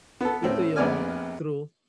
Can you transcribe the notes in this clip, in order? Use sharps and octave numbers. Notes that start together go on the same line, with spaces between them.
B3 A4
A2 C4 C#4
A#1 F2 B3 D5 G#5 F6